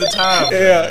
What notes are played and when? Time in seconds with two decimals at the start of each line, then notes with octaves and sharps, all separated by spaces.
0.02 D5
0.07 F5
0.13 D#5
0.18 G5
0.24 F5